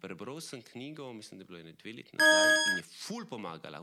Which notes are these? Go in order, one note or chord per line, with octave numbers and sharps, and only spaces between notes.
D#4 G6 G#6